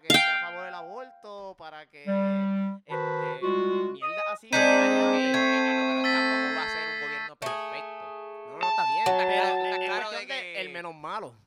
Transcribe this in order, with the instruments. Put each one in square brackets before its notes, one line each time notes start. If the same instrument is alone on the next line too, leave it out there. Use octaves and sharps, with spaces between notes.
[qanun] F5 G5
[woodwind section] G3
D#3 F#4 B4 C5 A5 B5
G3 G#3 F4 F#4
D#5 D#6
[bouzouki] G#3 D4 D#4 [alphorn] C4 [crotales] G6 B6 D#7
[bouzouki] A3 [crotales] G#6 C7
[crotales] E6 A6 B6
[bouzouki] A3 G#4
[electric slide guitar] A5
[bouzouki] F#3